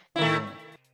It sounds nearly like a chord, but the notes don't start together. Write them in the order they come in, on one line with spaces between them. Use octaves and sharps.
E4 D#3 A3